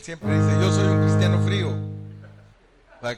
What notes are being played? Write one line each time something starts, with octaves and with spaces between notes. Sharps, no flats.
G#2 D#3